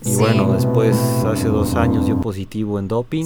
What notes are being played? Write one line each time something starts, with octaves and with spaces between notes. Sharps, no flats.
B2
A2
C3
B2
B2
A2
G2
F2
E2
F2
G2
F2